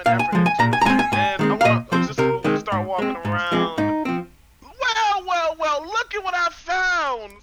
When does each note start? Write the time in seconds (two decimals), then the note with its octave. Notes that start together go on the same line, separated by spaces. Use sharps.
0.06 A#2 F5
0.19 G#5
0.32 F3 G#3
0.46 G#5
0.59 A#2 A#5
0.73 G#5
0.81 A#5
0.85 G#3 G#5
0.89 C4
0.99 G#5
1.12 G#2 G#5
1.39 D#3 G#3 C4
1.61 F5
1.65 A#2 D#5
1.92 F3 C4 C5
2.18 C3 A#4
2.44 D#3 G#3 C4
2.72 G#2
2.98 G#3 C4
3.25 G#2
3.52 F3 G#3 C4
3.78 G#2 D#4
4.05 F3 C4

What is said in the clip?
and effort into, and I want to uh, just w- start walking around. Well, well, well, look at what I found!